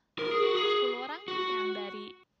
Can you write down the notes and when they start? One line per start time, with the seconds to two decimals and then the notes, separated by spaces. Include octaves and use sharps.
0.19 A#4
0.31 G#4
0.43 F#4
0.55 G#4
1.28 F#4